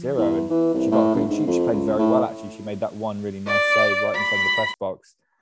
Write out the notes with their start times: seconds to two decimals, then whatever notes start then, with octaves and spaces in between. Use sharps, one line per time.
0.18 E2
0.50 E3
0.74 C2
0.91 A2
1.14 G1
1.30 G#2
1.47 F2
1.72 C#2
1.98 A2
3.47 D5
4.15 B5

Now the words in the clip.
0. And she got a clean sheet. She played very well, actually. She made that one really nice save right in front of the press box